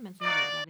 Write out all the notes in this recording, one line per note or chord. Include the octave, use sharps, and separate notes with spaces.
A#3 D#4 F#4 D5